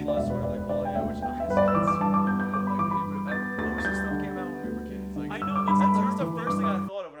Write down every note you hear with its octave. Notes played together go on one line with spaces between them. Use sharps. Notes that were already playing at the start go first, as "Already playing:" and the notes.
Already playing: D2 D3
D5
E1 E5
B4
E1 D5
B4
D3 D5
G5
D2 E5
B3 G5
E5
G1 B4
D5
E6
E3 D6
D6
G2 A5
D6
B3 G6
G6
G1 D6
B5
E3 D6
B5
G2
G6
B3 A6
D2 A6
A6
G3 G6
D3
B3
D2
G3
D3
G2 E6
D6
G2 B5
B5
A3
E3
G2 D6
D6